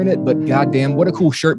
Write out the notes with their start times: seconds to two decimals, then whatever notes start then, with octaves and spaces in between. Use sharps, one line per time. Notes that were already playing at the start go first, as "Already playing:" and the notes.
Already playing: C3
0.10 D#3 G3
0.28 D#3
0.48 G3 D4 F4
0.65 D3
0.85 A3 D4 F4
1.04 A2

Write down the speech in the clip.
in it, but goddamn, what a cool shirt.